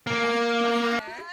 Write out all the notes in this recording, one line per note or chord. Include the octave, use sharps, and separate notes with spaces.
A#3